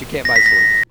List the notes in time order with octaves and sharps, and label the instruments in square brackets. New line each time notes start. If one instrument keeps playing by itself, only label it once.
[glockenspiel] A#6
B6
A#6